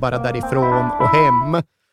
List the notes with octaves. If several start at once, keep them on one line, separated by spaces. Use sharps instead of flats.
A#3
C4
E4
D4
E4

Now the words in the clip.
bara därifrån och hem.